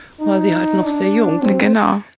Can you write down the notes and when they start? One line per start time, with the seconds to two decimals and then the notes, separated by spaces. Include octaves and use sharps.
0.20 D#4
0.81 D4
1.42 C4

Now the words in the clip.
war sie halt noch sehr jung. Und genau.